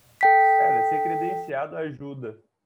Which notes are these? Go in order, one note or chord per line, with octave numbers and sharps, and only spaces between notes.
A4 G5 B6